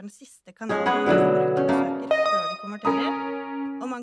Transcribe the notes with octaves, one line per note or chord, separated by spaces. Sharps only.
G#3 C#4 G#4
B3 G#4 C#5 F#5
B2 D3 E3 F#3
C#4
C#3 A3 A#3
D#5
D#6
C#4 A#4 A#5 D#6